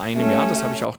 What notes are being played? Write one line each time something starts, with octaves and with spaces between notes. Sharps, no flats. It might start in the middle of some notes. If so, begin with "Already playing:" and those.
G3 A3 C#4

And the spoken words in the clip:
einem Jahr. Das habe ich auch